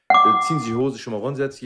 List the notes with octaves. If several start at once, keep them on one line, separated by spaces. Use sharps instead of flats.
F#5 D6